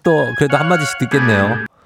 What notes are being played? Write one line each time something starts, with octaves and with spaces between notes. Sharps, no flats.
G#5
C#5 F5 F#5
G#3 A3 B3 D4 G4 G#4
A2 G4 G#4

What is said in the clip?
또 그래도 한마디씩 듣겠네요.